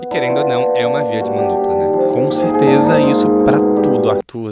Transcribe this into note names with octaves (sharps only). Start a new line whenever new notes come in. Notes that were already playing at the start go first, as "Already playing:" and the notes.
Already playing: B3
D4 E4
B3 F4
D4
A#3
D4
D4
G3 F#4
D4 G4
D4
D#3
F3
A#3
G#2 G4
G#4
A#3
G#4
G#2 D4
G#2 D#4
G#2 F4
G#2
B2
B2
G3 G4
B2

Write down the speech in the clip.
E querendo ou não, é uma via de mão dupla, né? Com certeza, isso para tudo, Arthur.